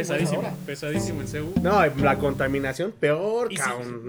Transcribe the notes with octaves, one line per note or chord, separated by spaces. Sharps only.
D3 F3 F#3
F#1 A2 G3
E2 F3 A#3 B3
D1 C#2 G#2 G3